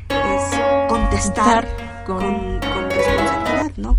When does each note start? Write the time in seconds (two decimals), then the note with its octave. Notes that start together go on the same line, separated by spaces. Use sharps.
0.10 B2 C#4 C#5
0.52 A#3 C#4 C#5
0.94 A#3
1.36 A#3
1.78 A#3
2.20 A#3
2.62 G#2 C#4 C#5
2.90 C#5
2.99 B4
3.04 G#3 C#4 C#5
3.18 E4 E5
3.45 B3 D#4 D#5